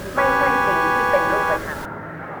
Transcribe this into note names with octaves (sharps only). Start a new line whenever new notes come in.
G4 B4 G#5 C#6